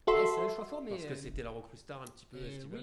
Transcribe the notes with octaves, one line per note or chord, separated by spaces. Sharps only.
F#4 A4 E5 C6